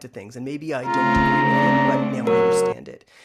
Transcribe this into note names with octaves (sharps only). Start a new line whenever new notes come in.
C#3 A3 C4 F4 A#5
D4
F#3 A#4